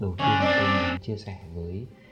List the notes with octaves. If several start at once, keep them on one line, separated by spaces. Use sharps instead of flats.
D3 C#4 F6
C4 D4 D5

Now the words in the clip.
đầu tiên mà tôi muốn chia sẻ với